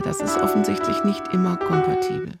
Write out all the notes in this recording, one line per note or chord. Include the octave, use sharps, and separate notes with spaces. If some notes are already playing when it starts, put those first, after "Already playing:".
Already playing: G4
D4
E4
F#4
E4
G4
F#4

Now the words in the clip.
Das ist offensichtlich nicht immer kompatibel.